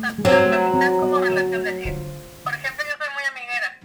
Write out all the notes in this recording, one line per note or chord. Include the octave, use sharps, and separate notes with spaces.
F#3 C4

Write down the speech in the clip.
Tanto, tanto amistad como relación. Decir, por ejemplo, yo soy muy amiguera,